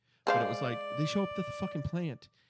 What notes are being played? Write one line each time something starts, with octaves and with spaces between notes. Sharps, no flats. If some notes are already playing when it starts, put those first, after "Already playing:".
G#3 C5 D5 F5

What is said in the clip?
But it was like they show up to the fucking plant.